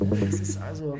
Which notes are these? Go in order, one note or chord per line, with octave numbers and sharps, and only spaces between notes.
G2
G#2
G2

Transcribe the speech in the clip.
Ne? Das ist also,